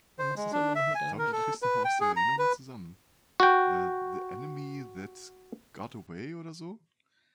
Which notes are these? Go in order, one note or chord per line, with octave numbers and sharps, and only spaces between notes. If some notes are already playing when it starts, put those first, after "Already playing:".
C5
G#3
D4
E5
G#5
A#4
A4
B4
G5
G#4
A#5
B4
F#4 G5